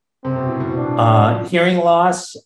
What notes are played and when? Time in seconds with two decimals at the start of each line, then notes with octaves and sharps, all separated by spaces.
0.24 C3 C4
0.36 B2
0.49 A2
0.60 B2
0.77 D4
1.31 F3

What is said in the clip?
Uh, hearing loss.